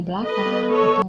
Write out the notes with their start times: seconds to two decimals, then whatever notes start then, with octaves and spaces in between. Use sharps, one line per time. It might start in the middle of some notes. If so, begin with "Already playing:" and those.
0.23 A4 B4 D#5
0.46 B3
0.69 B3 A4 C#5